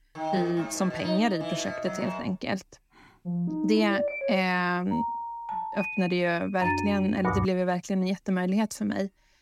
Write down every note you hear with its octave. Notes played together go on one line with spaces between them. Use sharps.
D#3
F2
G#2
B2
B2
D#4
E3
B2
F#3
F#2
F3
D#4
E4
D5
D7
C#5
A#5
A5
D#7
F#2 D4 A6 D#7
D2 G2 B2 D6 C#7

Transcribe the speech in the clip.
i, som pengar i projektet helt enkelt. Det eh, öppnade ju verkligen, eller det blev ju verkligen en jättemöjlighet för mig.